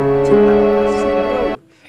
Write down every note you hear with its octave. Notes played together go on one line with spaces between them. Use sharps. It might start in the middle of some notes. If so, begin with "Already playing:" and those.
Already playing: C#3 A3 D4 F#4 C#5 E5
G#3